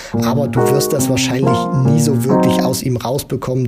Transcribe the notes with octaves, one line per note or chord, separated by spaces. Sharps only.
A#2
G#3 D#4 F#4 A#4
C3
F3 A#3 F4
A#2
F#3 C4 D#4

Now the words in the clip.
aber du wirst das wahrscheinlich nie so wirklich aus ihm rausbekommen.